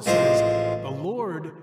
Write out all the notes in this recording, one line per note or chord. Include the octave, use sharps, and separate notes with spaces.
A1 F3 G#3 C5